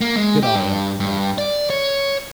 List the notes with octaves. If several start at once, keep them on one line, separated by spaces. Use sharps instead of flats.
A#3
G#3
G4
G2
G2
D5
C#5